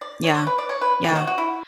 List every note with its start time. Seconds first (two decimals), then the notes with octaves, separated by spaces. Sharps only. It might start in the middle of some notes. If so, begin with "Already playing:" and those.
0.01 D5
0.24 C#5
0.47 B4
0.58 D5
0.69 C#5
0.81 B4
1.04 G4
1.16 F#4
1.27 F#4
1.38 E4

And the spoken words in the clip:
Yeah. Yeah.